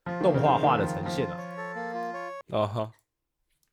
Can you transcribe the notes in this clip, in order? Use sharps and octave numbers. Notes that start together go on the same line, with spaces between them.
F3 F4
D#3 A#3
C#3
D#3 C5
D#3 A#3
F3 F4
F3 A#3
F4
C#5
A4
A#3
F4
C#5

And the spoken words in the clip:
动画化的呈现啦。啊哈，